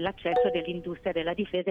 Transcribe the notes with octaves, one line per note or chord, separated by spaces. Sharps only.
B4 F#5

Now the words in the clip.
l'accesso dell'industria della difesa